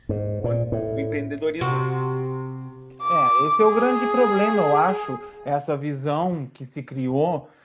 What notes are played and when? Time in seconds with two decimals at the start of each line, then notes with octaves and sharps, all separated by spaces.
0.09 G#2
0.44 A#2
0.72 A2
1.61 C3 F#4
3.03 D6
3.65 G#4